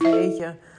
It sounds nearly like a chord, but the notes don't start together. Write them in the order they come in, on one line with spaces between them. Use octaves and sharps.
E4 E5 D#5 A4